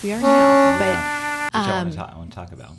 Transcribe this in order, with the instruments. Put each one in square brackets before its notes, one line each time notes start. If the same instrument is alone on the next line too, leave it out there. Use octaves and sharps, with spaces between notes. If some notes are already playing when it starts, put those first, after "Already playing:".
[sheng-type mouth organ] C#4 [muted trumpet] D4